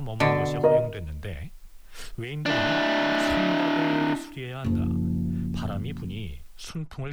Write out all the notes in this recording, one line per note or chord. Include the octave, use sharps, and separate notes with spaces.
B2 D3
A#4 D#5
D4 E4
F#1 F3